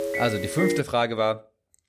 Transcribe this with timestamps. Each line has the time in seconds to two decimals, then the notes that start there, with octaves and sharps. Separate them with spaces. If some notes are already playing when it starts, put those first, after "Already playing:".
Already playing: E4 G#4 C#5
0.14 B6 C#7
0.59 D4 F4 A#4 A#6 C7